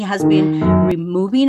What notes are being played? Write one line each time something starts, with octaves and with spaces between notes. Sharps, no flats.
D#3
F#2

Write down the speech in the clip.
has been removing